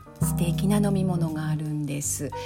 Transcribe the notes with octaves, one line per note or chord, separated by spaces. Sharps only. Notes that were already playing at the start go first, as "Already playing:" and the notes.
D#3 F#3 B3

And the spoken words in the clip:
素敵な飲み物があるんです。